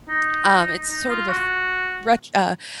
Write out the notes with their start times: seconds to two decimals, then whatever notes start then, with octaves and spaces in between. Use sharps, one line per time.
0.08 D#4
0.89 D#4
1.09 F4
1.29 F#4